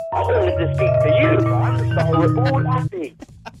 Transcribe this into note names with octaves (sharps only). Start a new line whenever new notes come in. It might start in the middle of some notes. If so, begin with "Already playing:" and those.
Already playing: E5
F#2
E2 D#5
C#5
C#3
A#2 D#5
E5
D#5
A#2
D#5
A#2 E4
A#2
F#2
D#3
B2 D#4
B2
D#3